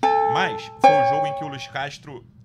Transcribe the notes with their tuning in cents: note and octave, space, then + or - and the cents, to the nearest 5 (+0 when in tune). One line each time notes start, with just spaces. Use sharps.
A4 +0 G#5 -45
C#5 +0 G5 +35